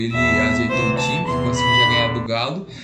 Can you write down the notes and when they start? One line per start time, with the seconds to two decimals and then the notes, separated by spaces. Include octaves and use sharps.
0.13 E2 B2 E5
0.69 D2 C3 E3 C5
0.98 A5
1.26 E2 C3 E3 C6
1.55 B5
1.83 E2 D3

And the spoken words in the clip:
Ele ajeitou o time, que conseguiu já ganhar do Galo,